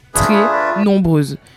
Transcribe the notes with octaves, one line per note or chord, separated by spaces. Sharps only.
A3 D4 F4 G#4 B4
G#4 B4
B4 D5